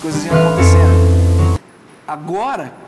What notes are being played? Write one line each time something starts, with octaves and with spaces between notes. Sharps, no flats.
G3 D4
A1 E3 B4 F5 F6 F#6
F2 C#4 A4 A6 C#7
A4 G6
F#3